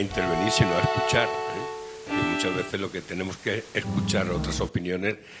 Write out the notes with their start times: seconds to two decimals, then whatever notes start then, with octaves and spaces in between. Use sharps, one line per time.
0.12 F#4 A4 E5 F#5
2.07 D4 G4 E5
3.79 F2 G#2 G3
4.28 C2 D#3 E3 A3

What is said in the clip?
intervenir sino a escuchar. ¿eh? Y muchas veces lo que tenemos que escuchar otras opiniones